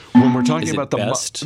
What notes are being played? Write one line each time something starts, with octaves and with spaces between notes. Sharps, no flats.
B3